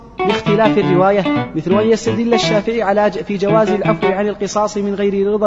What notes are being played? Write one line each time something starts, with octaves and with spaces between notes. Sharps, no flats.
F#4
A3 A4
E3 E4
D3 D4
D3
D4
B2 B3
A2 A3
A2 A3
F#4
E3 E4
E3 E4
F#3 F#4
E3 E4
F#3 F#4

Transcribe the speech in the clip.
باختلاف الرواية مثل أن يستدل الشافعي على في جواز العفو عن القصاص من غير رضا